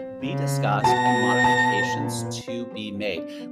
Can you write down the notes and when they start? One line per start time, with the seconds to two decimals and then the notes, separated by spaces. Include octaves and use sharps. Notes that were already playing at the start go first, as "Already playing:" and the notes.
0.23 C#3
0.84 B2 B3 F#4 A5 A#6
1.44 A5
1.92 A#2